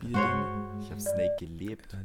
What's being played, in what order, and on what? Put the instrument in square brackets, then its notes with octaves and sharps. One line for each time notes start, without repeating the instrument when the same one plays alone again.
[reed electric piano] G2 G#3 [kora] F#4 C5 C#5
[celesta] D5